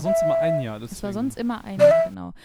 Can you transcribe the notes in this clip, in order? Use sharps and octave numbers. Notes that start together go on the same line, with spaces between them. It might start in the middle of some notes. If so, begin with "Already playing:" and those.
E5
D5
E5